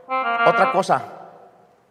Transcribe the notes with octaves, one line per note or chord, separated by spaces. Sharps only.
C4
A#3
A#3
A#3
C4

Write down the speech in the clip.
Otra cosa,